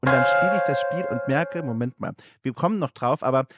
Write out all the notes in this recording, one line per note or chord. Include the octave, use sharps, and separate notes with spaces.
C5 C#5 F5 G#5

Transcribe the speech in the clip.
Und dann spiele ich das Spiel und merke, Moment mal, wir kommen noch drauf, aber